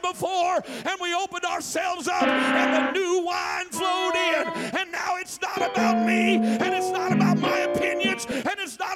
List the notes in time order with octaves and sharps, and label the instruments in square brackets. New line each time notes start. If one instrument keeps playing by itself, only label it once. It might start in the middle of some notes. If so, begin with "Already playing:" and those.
[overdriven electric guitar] C4 D4
[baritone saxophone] E4 [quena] E5
[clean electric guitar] G4 B4
A3 A#4 C5 F5
A#3 F#4
D#3 G#3 B3
D4 F4 F#4 B4 C5 D5
A#3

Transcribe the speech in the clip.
before. And we opened ourselves up and the new wine flowed in. And now it's not about me and it's not about my opinions and it's not